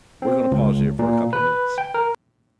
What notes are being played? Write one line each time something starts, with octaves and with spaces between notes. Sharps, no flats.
C4
C#2
A#2
B4
G5
A#4